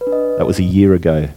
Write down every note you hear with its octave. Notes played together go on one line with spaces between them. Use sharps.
B4
D4
D#5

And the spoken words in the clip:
that was a year ago